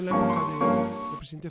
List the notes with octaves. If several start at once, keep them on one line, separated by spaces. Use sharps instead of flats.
G2 F3 A#3 C#4 C#6
C6
C#6
G2 F3 A#3 C#4 C#6